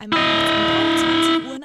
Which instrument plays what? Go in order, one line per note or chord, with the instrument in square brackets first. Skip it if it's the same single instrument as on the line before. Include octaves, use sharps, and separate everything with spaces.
[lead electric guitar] E4 D#5